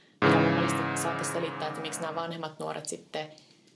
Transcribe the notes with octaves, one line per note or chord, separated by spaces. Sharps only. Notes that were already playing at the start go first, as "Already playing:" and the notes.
G#2 C#3 E3